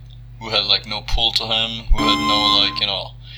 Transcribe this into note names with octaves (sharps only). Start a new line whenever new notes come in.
D2 C6